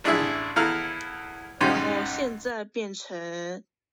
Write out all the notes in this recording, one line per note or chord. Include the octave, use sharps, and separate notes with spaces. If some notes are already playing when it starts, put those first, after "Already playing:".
A1 D4 E4 G#4 E5
E2 E4 A4 F5 A#5 F6
B1 G#2 G3 C#4 C6